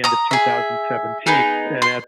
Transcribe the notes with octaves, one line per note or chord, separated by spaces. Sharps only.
A#5 D#6
G#4 E5
B3 D#4 G#4
C6